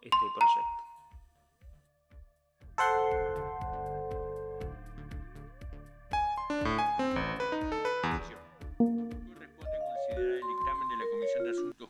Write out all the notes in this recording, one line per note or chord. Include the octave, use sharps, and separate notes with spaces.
C6
A#5
A4 C5 F#5 C6
G#5
C6
D4
A2
G#5
C4
A1
B4
D#4
A4
B4
E2
A#3
D#5
F5
C#5
F#4
C6
C6
C6
A#4
C#5
F4
D4